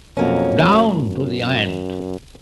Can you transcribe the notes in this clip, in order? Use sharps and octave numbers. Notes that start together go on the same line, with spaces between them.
F2 B2 F#3 A#3 C#4
F#2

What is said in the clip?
down to the end,